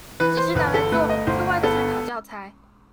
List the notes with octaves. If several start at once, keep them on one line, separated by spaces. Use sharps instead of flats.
E3 B4
C5
G1 B4
A4
A3 B4
D#5
G1 C5
B3 A4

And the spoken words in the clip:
只是拿来做课外的参考教材。”